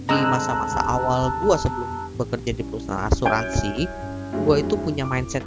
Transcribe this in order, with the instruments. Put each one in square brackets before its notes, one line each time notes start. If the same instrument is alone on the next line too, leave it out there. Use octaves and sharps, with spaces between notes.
[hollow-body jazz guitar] D3 G#3 C4 [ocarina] A5 [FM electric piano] A#5 E6 F#6
[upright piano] F#2 C#5 G#5 G6 D7
D2 G2 D3 F#3 G#3
D6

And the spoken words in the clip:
di masa-masa awal gue sebelum bekerja di perusahaan asuransi, gue itu punya mindset